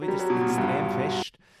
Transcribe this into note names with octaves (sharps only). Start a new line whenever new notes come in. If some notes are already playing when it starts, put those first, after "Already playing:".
F#3
G3
F#3
B2
A#2
B2
G2